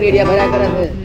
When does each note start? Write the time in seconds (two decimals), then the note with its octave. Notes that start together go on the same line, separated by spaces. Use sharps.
0.12 C3 C#4
0.25 G3
0.39 B3 A4
0.51 B2
0.67 F3 G3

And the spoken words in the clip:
રેડિયા ફર્યા કરે છે.